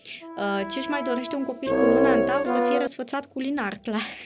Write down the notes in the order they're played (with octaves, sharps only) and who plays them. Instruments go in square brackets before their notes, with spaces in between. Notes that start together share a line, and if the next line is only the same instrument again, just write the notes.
[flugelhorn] E4
[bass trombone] C2 [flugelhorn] C#5
[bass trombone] B3 [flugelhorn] F4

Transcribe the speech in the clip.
Uh, Ce își mai dorește un copil cu luna în taur? Să fie răsfățat culinar, clar,